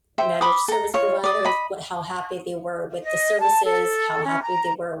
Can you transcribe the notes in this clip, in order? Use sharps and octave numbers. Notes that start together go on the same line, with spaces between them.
C5 E5 G5
B5 D6 D#6
A4 A#5
F4 C#5
D5 D#6
D#5 B5
D#5
A5
A4
C#4
A#5